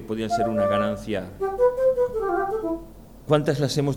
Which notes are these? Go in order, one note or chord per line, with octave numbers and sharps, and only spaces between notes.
F5
D5
D5
G4
B4
C5
B4
A4
G4
F4
G4
A4
E4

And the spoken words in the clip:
podían ser una ganancia? ¿Cuántas las hemos